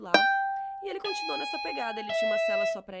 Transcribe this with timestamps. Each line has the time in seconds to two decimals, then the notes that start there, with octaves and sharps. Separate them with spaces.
0.14 G5
1.05 G#5
2.10 E5